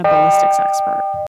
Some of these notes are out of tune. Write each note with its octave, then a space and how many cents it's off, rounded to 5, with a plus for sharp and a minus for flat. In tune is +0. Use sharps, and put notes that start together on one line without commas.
D#5 -45 G5 +0